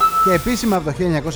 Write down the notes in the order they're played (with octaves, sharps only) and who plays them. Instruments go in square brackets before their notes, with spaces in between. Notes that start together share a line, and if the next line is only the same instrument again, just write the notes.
[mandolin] E6